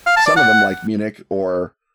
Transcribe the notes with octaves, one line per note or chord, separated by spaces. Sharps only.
F5
A5
D5
F#5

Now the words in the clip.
some of them like Munich or,